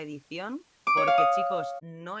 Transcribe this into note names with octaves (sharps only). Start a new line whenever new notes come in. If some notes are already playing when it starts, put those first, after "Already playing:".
D6
C#5
F5
D#6